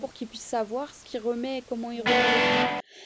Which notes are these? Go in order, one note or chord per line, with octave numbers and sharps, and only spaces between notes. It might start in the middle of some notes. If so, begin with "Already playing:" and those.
B3 D4